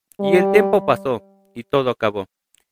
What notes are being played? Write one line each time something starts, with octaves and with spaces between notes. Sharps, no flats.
G3